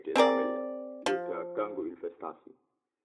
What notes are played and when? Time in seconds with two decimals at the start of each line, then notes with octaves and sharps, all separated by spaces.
0.16 C4 G#4 A#4 D5
1.06 F3